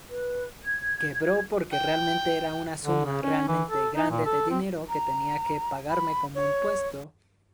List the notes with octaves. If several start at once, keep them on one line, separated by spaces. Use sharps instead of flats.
B4
G#6
G5
D3
C#3
C#4
E3
A4
D#4
A#2
A4
C4
A#5
B5
C#5